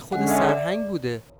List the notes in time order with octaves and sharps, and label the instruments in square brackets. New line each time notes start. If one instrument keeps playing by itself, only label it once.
[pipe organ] D3 G#3 C#4 [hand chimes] F#5
[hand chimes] E5
D5